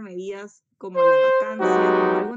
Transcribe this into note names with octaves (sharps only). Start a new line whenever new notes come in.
C5
F#3 G#3 B3 D#4 F#4 G4